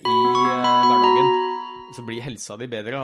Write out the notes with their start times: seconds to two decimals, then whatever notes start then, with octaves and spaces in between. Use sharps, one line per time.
0.05 F#4 B5
0.24 B3
0.35 C#6
0.45 B3
0.64 B3 B5
0.83 F#4 B5
1.03 F#4 A#5